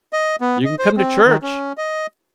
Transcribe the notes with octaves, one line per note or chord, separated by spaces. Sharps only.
D#5
B3
D#5
C5
C4
D#3
C#4
D#5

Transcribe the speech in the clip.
You can come to church,